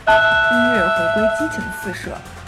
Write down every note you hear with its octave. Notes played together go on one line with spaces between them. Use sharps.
E5 A5 F#6